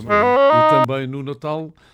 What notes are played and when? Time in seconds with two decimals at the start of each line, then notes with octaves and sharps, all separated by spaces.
0.08 G#3
0.23 B3
0.36 C#4
0.50 D#4